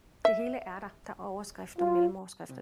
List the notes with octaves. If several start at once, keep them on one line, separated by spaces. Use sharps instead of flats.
E5
F4